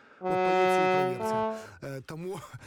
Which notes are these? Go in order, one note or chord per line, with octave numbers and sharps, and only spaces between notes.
F#3
A3